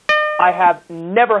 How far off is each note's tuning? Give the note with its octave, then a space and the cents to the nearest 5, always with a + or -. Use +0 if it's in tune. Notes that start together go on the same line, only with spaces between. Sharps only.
D#5 -45